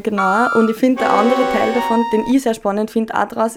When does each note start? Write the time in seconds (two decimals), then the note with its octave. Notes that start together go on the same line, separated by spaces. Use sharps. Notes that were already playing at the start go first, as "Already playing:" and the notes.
0.18 D6 E6 F6
0.97 C4 F#4 G4 B4 C#5
1.74 A#5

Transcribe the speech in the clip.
genauer und ich finde, der andere Teil davon, den ich sehr spannend finde, auch daraus